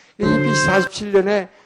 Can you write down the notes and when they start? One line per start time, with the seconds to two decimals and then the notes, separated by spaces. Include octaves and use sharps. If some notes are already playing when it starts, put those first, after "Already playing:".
0.23 D3 F#3 C5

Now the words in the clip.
이 BC 47년에